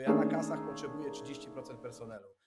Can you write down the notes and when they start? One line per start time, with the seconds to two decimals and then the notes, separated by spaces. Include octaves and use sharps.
0.06 D#3 A3 A#3 C#4 D4 G#4